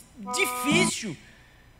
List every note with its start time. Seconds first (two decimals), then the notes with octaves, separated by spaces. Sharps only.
0.27 B3
0.71 A1 E4